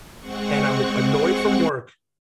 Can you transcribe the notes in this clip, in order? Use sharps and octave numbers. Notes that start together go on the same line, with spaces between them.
G#3 C4 F#5 C#6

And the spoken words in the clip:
and I'm annoyed from work,